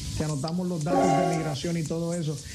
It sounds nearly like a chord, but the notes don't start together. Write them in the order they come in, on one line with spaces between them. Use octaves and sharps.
C#4 F#4 G5 E5 F5